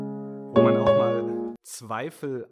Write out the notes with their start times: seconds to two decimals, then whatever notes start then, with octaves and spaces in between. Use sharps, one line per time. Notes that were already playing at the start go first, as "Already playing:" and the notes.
Already playing: C#3 G#3
0.56 A#2 G#3 C#5
0.87 C#5